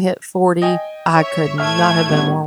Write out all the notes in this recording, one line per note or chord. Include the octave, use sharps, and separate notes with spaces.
D#5 G5 G#5
C#5 E5
A2 A3 E5 C#6 F6 G#6
G3 B3 C#4